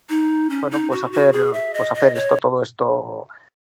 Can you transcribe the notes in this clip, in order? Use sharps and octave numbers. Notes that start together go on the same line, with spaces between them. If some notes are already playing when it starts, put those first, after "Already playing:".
D#4
C#4
D#4
F#4
F#4
G#4
E5
D#5
D#5
C#5